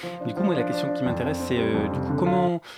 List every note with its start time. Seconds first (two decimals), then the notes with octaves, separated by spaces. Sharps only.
0.03 F3
0.21 D4
0.37 F3
0.55 D4
0.72 D4
0.89 D4
1.06 F2
1.23 C4
1.40 C4
1.57 G3
1.74 F2
1.92 C3
2.09 D3
2.26 F4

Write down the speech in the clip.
Du coup, moi, la question qui m'intéresse, c'est euh, du coup comment